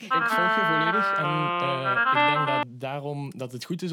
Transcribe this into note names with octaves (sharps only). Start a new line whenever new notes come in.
C4
A#3
A3
A3
G3
F3
G3
A#3
C4
D4
C4
D4